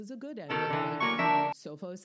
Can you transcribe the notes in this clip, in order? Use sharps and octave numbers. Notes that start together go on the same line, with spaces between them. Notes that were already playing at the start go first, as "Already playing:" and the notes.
B2 D#3 A4 A#4
D3 E3
E3 F#3 A#3 C#6
F3 D4 A#4 E5